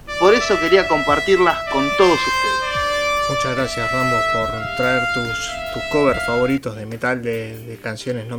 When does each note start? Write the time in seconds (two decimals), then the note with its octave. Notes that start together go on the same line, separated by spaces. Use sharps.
0.08 D5
0.40 E5
0.71 E5
1.67 D5
1.99 C5
2.63 D5
3.58 E5
4.54 F5
5.49 E5
6.13 F5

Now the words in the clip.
por eso quería compartirlas con todos ustedes. Muchas gracias Rambo por traer tus, tus covers favoritos de metal de, de canciones no